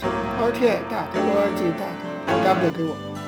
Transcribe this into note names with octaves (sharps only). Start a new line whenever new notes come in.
A2 F#3 A#3
F#3 A3 D4 G4
A2 E3 A3 C#4 F4